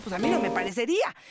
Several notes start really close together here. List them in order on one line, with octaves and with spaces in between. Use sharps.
G#4 A#3 G3 C#4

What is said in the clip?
pues a mí no me parecería.